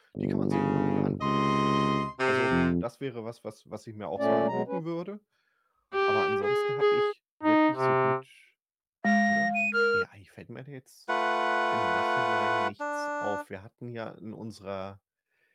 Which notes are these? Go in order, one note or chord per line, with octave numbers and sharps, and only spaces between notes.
G1
C#3
C#2 C3 D#5 C6
C3
F2
A#2 A3 C#4 D5
B2 F#3 G#3 A#5
C#4 B4
G4
G#4
G#4
D#4
C3
G#3 F5 A#6
D#7
A#4 F6
A3 F4 B4 F#5
D4